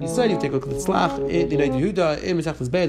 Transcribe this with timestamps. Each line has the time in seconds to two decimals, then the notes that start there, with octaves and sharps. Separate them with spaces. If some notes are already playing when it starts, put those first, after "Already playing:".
Already playing: E3
0.10 A3
0.28 C#4
0.45 C#3
0.61 C#3
0.78 F#3
0.96 C#4
1.13 C#3
1.30 C#3
1.48 C#3
1.65 C4